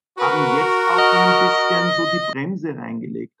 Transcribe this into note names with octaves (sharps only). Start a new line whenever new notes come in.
F#4 A#4 B4
D#5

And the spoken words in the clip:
haben jetzt auch hier ein bisschen so die Bremse reingelegt.